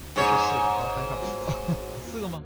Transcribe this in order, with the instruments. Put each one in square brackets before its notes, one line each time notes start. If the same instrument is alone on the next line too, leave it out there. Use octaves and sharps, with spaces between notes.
[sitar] G#2 C#5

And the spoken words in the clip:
这是四个，好还少一个，四个吗？